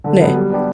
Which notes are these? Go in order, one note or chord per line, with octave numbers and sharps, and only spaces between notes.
D3
F#3 B3
G3
B3 D4 G4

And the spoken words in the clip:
Nee.